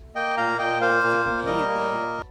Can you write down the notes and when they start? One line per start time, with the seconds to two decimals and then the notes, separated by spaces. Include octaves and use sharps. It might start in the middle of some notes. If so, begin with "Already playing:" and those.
0.15 A#3 D#5 G5
0.37 A#2 F5 A#5
0.59 A#2 D#5 G5
0.81 A#3 C5 F5
1.03 A#2
1.25 A#3
1.46 G3 A#4 D#5
1.69 A#3
1.91 A#2